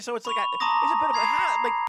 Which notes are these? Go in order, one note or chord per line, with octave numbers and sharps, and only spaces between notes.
B5 C#6 F7
A5 A#5 C6 D6 D#6 A#6
B5 G#6 C7 F7
A#5